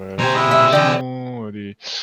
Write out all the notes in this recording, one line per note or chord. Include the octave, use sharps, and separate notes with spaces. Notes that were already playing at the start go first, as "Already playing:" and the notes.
B2 G4 C5 G#5 A#5
G#3 E4 D#5
E5
D3 E3 G#4 D5 D#5 G5